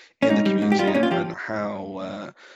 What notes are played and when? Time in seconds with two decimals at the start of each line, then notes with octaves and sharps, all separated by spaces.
0.22 C#4
0.29 G#2 D#4
0.46 G3
0.62 G#2
0.72 G4
0.79 G3 F4
0.87 D#4
0.94 A#2 C#4
1.03 F4
1.11 F3 G4